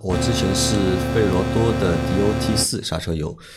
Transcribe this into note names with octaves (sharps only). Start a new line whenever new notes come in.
D2 A#2 C4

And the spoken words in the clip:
我之前是费罗多的 DOT 四刹车油，